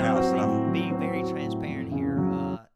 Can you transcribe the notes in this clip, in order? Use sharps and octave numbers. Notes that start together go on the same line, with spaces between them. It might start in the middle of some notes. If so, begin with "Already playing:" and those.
Already playing: A2 F#3 C4
F#4
A2
F#3
C4
F#4
A2
F2
C#3
F#3